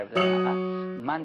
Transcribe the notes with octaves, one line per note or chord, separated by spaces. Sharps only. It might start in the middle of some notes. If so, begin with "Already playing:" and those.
F#3 C#5 D#6 C#7 F#7